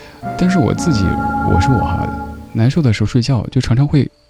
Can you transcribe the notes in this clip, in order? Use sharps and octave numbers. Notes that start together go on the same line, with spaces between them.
B2 G3 F5
D1 E2 A3 C#4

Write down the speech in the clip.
但是我自己，我说我哈，难受的时候睡觉就常常会